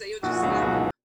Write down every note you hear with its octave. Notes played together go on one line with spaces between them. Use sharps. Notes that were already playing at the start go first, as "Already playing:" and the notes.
A#1 A#2 F#4
C#2 C#3
B1 B2
E3